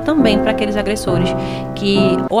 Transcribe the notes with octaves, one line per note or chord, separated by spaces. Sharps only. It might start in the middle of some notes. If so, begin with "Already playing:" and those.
Already playing: A2
A2 F#3 C4
C2 C3 F#3
C2 C3 F#3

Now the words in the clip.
também para aqueles agressores que ou